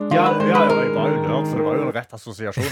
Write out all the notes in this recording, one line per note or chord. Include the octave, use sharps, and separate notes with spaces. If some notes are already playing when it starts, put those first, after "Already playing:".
Already playing: G#3 D4
D#3 F4
B4
G#3 C5
B4
G#3 A#4
D#3
D#3
D#3